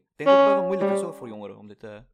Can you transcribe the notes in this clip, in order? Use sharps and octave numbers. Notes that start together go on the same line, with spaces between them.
C#4
G3